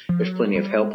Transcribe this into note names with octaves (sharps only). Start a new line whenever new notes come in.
F3
F#3
G3
G#3